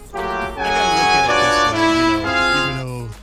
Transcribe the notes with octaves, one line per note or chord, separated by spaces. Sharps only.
F#3 A3 A#3 F4 G4
F#2 F#3 C#4 G#4 F#5 G#5
D4 F4 F#4 B4 C#5 D5
E4
C4 F4 G#4 F5